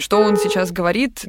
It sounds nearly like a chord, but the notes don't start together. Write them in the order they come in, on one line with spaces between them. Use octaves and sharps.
G#4 G#5 B4 A4